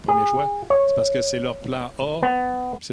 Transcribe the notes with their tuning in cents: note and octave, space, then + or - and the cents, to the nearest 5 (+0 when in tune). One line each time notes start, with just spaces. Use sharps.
G#4 -30
C#5 -5
B3 +20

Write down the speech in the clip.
premier choix, c'est parce que c'est leur plan A, c'est